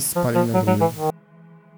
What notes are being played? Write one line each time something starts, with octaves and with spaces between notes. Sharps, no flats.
F3
F3
F#3
F#3
E3
D#3